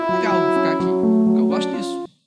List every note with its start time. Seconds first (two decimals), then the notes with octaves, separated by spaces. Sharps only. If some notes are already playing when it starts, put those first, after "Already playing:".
Already playing: E4 F4
0.09 F#3
0.32 F#3
0.56 C#4
0.80 F#3
1.03 A3
1.27 F#3
1.49 C#4 D4
1.74 F4